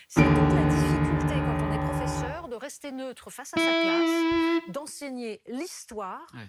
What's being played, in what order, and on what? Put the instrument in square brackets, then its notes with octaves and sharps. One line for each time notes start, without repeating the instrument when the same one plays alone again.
[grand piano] A1 D#2 D3 D7
[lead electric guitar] E4